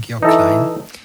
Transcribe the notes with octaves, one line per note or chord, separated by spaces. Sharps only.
E3 D#4 A4